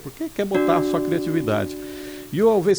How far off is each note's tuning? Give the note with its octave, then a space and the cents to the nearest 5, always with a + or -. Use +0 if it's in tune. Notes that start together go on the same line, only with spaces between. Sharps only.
D4 +10 F#4 +0 D5 +0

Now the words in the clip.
Porque quer botar a sua criatividade. E o,